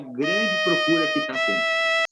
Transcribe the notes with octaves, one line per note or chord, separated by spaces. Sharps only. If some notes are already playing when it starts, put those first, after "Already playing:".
D#5
E5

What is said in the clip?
grande procura que está tendo.